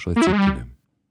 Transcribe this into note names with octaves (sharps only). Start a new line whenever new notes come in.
A#3
E4
F#3
G#3
G3